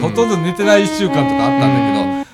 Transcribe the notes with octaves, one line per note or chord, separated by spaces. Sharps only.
F4
D#4
C#4